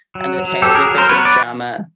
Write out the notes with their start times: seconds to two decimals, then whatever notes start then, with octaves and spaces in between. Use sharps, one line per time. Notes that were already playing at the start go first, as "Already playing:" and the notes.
0.15 F#3
0.39 F#3
0.62 F#3 G4 A4
0.75 G#4 A#4
0.86 F#3
0.98 A#4 C5
1.09 B3 B4 C#5
1.25 D5